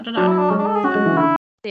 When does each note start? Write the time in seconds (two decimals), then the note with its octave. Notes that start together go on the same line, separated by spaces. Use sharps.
0.16 F#3 D4
0.28 E4
0.38 D4
0.49 G#3 C#4
0.59 D4
0.67 A4
0.76 G#4
0.83 C#4 F#4
0.95 G#3
1.06 E3
1.11 C#3
1.17 D3 E4